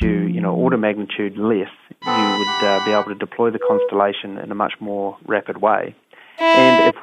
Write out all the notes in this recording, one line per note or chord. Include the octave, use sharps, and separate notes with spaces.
F3
B3 C4 A4 B5
G4 F#5
B4
E4